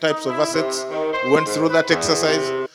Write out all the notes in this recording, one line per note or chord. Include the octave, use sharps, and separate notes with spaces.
D#4
E4
C3
D#3
C5
G#2
B4
E2
C3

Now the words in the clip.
types of assets. We went through that exercise.